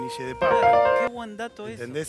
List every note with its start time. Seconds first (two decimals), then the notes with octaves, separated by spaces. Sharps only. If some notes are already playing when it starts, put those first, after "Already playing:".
Already playing: A#4
0.42 C5
0.51 A#4
0.63 F5
0.73 D5
0.85 C5